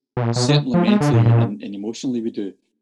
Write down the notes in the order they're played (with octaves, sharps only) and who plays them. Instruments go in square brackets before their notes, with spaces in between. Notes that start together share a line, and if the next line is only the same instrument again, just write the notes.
[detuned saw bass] B2
A#2
B2
D3
F3
G#3
D3
A#2
A#2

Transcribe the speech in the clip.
certainly mentally and, and emotionally we do,